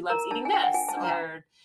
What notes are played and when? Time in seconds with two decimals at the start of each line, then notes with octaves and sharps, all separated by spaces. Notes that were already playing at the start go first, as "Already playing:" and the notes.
Already playing: F4
0.09 A#4 A#5
0.31 D4 A5
0.45 G#5
0.53 F4 G5
0.64 F#5
0.74 F4 G#5
0.89 A5
0.97 D4
1.04 A#5